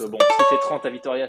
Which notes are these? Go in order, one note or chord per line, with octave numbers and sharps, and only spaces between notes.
D5
A4
C#5